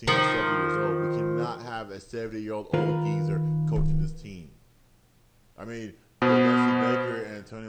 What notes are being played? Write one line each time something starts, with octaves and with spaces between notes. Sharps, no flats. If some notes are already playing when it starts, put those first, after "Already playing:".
D#3 F3
D#3 F4 A#4 B4
B2 B3 C5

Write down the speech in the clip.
team at 70 years old. We cannot have a 70 year old old geezer coaching this team. I mean, D- Dusty Baker and Tony